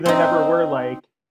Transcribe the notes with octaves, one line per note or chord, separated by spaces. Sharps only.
C4 D#4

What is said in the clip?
there never were like